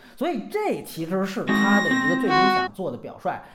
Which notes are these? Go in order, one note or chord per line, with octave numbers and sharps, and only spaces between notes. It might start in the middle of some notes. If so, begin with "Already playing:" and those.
G#3 C4 F#4 A#6
C4
F#4